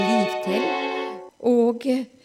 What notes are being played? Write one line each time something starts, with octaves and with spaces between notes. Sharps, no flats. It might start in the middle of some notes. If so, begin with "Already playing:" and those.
Already playing: F#4 A4 D#5 F#5 A5
C#4 F#4 A4 C5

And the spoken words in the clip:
liv til, og